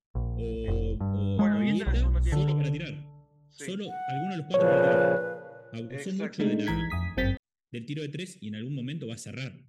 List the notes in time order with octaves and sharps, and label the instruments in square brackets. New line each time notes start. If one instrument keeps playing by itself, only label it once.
[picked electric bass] A#1
F1
G2
G#3
B1
D3
[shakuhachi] F#5
[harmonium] A#2 C#3 F3 [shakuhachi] B4 [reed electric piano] C#5
[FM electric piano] G#3 A3 D4 D#4
A#1 E3 A#5 G#6 B6
F2 D#6 B6
G1 F#2 C4 G6 A6 B6